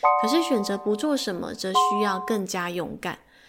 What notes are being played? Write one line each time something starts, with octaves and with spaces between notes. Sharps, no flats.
D5 F#5 A5 C6 D#6 C#7
G#4 F#5 C6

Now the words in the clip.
可是选择不做什么则需要更加勇敢。